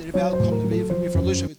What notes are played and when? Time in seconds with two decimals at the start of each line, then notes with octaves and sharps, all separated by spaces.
0.14 F#3 C#5
0.33 C5
0.40 A2
0.52 A#4
0.64 F#3
0.71 A4
0.90 F3 C5
1.14 F#2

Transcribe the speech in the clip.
er velkomne vi, for vi fra Lysa vi